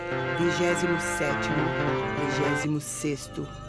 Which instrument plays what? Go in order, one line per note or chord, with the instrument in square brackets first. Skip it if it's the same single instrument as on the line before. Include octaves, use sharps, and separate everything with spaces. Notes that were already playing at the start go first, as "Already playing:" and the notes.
Already playing: [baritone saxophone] F3
[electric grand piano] C3
G2
G2
A2
D3
C3
D3
[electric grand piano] C3 [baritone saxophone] G3
[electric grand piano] A2
D3
C3
[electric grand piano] D3 [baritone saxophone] C4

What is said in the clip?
vigésimo sétimo, vigésimo sexto,